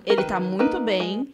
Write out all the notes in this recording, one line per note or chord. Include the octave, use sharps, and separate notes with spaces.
A#4
D#3 B4
A#3 D#4 B4
G#3